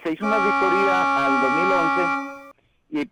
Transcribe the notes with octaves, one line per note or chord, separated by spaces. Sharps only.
C#4 D6